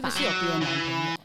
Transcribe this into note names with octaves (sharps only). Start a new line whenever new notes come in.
F#3
E3